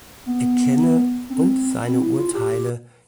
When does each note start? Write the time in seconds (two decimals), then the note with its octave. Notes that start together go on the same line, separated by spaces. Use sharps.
0.26 B3
1.30 C4
1.83 C4
2.00 E4
2.17 F4
2.34 G4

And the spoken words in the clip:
erkenne und seine Urteile